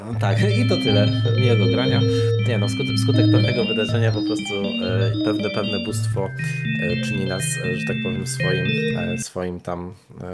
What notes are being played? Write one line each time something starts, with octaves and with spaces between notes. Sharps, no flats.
A2
D5
G3
D5
C4
F5
A2 G5
D#5
A2
A#4
G3 C5
A#4
C4 A#4
C5
A#4
A2
A#4
A2
G3
C4
A2
D#4 D#5
G3 C5
D5
D#5
A#3
A2 D#5
F5
D#4
G5
G3
G5
A#3 D5
C5
A2
D5
D#4
D#5
G3 D5
A#3
A2
C3
D#3
A3
C3 C5
C3
C5
D#3
A3
C3
C3
D#3 C5
A3 A4
A#4
C3